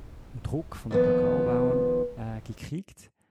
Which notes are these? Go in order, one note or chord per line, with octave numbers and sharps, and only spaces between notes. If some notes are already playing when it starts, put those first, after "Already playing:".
D#2 F3 B3